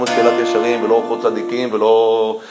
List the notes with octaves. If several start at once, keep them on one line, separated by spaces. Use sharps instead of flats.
B3 D4 D#4 F4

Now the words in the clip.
מסילת ישרים ולא אורחות צדיקים ולא